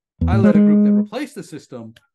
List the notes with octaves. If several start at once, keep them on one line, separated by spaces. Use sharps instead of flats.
E2
A2
G#3
G#3